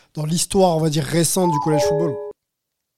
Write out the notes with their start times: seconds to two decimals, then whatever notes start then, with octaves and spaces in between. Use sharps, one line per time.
1.43 A5
1.53 B5
1.62 G#5
1.72 D5
1.82 G#4